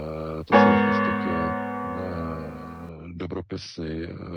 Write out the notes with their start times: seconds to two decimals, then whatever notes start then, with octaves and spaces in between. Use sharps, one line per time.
0.52 G#2 B3 A#4 C#5 G#5